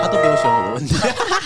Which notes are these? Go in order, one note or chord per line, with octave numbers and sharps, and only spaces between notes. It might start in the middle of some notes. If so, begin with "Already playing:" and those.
Already playing: A#2 A#4 D#5 E5
D#5
E5
A#5